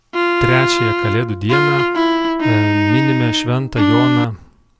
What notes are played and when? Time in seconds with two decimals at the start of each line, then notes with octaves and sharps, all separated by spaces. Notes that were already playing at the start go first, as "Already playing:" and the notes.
0.15 F4
1.50 F4
1.96 E4
2.41 D#4
3.78 D4